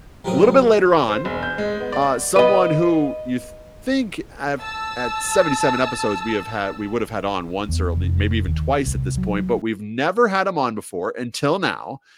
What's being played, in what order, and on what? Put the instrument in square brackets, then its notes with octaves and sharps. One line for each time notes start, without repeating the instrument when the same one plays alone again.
[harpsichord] A1 C3 F#3 C4 A#4 D#6
[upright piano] C5
E1
G6
G#3
B3
D5
[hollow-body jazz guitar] B4 D#5
[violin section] A5 E6
[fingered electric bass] E2
F1
D#2
C2
F#3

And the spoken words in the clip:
A little bit later on, uh, someone who you think at, at 77 episodes we have had we would have had on once or maybe even twice at this point, but we've never had him on before until now.